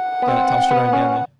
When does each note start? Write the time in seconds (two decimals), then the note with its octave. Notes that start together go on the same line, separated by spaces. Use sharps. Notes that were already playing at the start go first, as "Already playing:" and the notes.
Already playing: F#5
0.22 B3
0.28 C4
0.71 B3
0.93 C#4